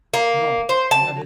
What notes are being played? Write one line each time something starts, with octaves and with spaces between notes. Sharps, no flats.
A#3
C5
A5